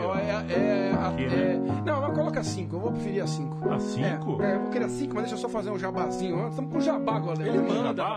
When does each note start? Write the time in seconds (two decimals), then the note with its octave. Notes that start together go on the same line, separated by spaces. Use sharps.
0.15 E2
0.53 C#3 F#3 A#3
0.92 E2
1.31 C#3 F#3 A#3
1.69 G#2
2.08 D#3 A#3 D#4
2.46 G#2
2.85 D#3 A#3 D#4
3.24 D#3
3.62 G#3 B3 F#4
4.01 D#3
4.39 G#3 B3 F#4
4.78 B2
5.17 F#3 B3 F#4
5.55 B2
5.94 F#3 B3 F#4
6.32 D#3
6.71 A#3 C#4
7.10 D#3
7.48 A#3 C#4